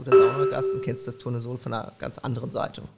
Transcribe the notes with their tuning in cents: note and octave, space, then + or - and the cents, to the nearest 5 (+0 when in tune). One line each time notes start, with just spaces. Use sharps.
G4 -20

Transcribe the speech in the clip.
oder Saunagast und kennst das Turnesol von einer ganz anderen Seite?